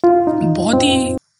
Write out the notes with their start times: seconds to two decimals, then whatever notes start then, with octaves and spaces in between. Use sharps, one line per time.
0.04 F4
0.27 D#4
0.73 C4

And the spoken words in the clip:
बहुत ही